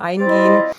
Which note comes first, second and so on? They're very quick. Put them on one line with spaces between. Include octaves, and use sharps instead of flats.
D5 C4 E4 D#5 F4